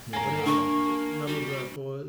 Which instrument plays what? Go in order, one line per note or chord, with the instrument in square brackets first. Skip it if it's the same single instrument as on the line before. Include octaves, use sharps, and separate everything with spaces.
[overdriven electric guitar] A#3 [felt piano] G#5 A#5
[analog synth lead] D4 [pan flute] C#6
[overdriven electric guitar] G3 [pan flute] F#4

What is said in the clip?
Ja, det är och det om. när du började på,